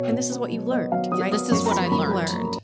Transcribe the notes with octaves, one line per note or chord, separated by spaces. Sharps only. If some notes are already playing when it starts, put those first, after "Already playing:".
Already playing: B2 C#5
B2
B3
F#3
B3 D#5
F#3 F5
F#3 D#6
B3 D#6
F#2 C#6
A#5
F3 B5
F#2 B5
F3 B5
A#3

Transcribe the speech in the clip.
And this is what you learned, Yeah, right? This is what I you learned.